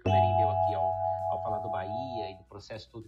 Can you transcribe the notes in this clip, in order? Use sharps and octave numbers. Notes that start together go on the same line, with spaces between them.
G2 E5 F#5 G#5